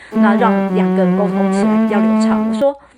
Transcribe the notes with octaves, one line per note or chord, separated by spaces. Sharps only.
A3
G3
F#3
G3
A3
A3